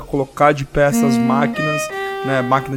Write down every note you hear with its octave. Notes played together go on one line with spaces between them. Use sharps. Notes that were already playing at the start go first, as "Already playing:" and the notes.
A#3
D#5
G4